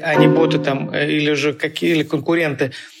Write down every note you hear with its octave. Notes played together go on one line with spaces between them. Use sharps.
D#3 B3 D4 F#4 C5 A#5